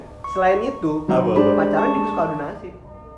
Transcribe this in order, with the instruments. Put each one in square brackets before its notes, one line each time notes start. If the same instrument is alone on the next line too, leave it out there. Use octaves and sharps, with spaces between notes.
[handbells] C#6
[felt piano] D#3 F#3 D#4
[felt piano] G#3 D4 G4 [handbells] C5 D5 B5
[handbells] A5 C#6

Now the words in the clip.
Selain itu, Apa-apa? pacaran juga suka adu nasib.